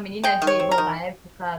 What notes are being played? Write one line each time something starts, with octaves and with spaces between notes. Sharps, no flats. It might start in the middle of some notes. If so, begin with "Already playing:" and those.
G#3 G5
D#3
C#5
C4
A#4
D#3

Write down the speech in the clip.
menina de, bom, na época